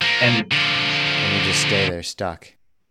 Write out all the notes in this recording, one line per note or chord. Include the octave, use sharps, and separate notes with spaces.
F3 A#3
D3 F3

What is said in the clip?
and it didn't. And you just stay there stuck.